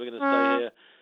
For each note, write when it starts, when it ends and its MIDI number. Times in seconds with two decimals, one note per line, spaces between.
0.21 0.55 61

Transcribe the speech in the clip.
We're going to stay here